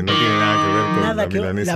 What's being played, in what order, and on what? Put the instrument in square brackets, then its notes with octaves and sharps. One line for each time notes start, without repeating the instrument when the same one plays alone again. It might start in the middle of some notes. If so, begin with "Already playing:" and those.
[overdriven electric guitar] D#3 [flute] D6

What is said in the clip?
Eh, no tiene nada que ver con la milanesa.